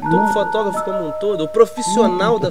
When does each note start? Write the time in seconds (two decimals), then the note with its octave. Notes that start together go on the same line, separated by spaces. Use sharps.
0.02 A5 A#5 F#6
0.74 D#5 E6
1.77 A5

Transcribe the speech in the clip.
todo não, fotógrafo como um todo, o profissional não, da